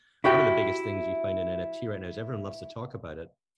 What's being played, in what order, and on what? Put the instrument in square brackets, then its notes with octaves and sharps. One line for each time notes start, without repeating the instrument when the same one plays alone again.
[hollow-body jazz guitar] E4 F#4 G4 G5